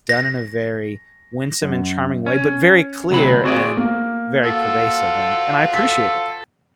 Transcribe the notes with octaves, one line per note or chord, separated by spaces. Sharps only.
A#6
F#2
C#4
D2 C3 F#3 B5
C4 F#4 G#4 D5
A#3
F3 F4 F#4 A4
A4 B6